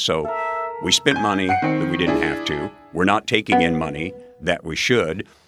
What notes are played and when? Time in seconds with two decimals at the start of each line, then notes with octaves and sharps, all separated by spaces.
0.25 A4 A#4 E5
1.11 G#5 G6
1.49 F#5 C7 C#7
1.62 D#3 C4
2.07 D4 E4 G#4
3.52 B3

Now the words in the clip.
So we spent money that we didn't have to. We're not taking in money that we should.